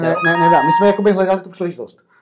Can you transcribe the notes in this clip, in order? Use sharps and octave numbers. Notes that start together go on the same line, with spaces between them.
D#6
G#6
A#5